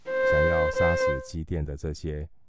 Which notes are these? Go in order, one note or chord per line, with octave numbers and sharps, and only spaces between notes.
C5
C5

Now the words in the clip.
想要杀死基甸的这些